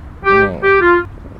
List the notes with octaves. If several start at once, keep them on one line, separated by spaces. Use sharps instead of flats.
G4
G4
F4